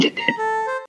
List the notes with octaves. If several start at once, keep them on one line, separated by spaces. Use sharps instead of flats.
A#5
A4
C5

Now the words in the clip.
てて。